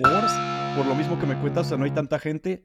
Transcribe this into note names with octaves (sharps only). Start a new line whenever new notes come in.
C#2 F4 E6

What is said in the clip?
Por, por lo mismo que me cuentas, o sea, no hay tanta gente.